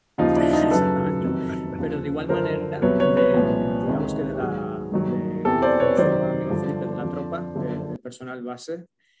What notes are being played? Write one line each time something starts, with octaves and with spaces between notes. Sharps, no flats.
D#2 C#3 F3 D#4 F4
D4 E4
D#4 F4
F#2 C#3 F#3 A4 B4
F2 C3 D#3 F#3
D#2 C#3 F3
F#2 D3 F3 A#4 C5
C2 B2 F#3 B4 C#5
B4 C#5
B4 C#5
C2 A#2 F3
C#2 C3 D#3
G4
G#2 D#3 F#3 F#4 G#4
G2 D#3 F#3
E2 C3 E3 G4 A4
C5 D5
B4 C#5
F#2 D#3 F#3 C5 D5
G2 D3 F3
F2 D3 F3
F#2 D3 F3